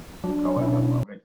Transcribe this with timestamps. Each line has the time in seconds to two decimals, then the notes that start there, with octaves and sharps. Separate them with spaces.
0.24 F#3 D4
0.45 C#4
0.56 B2
0.61 E4
0.68 D4